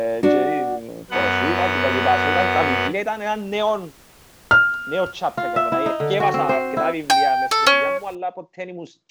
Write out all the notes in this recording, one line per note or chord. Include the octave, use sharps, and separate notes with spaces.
D4 F#4
F#2 B3 F#5
F6
F4
E5
E4
D#4
D3
F#4
C4
C5
E4
G5
A4
C#4